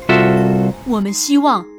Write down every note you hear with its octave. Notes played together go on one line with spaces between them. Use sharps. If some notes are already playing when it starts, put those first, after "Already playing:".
C2 F4 F#4 A4 E5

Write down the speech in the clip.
我们希望